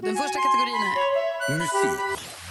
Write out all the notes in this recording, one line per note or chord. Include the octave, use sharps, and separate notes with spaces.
F#4
G#5
C6
B5
C#5
E5
F#6
B5
G4
B5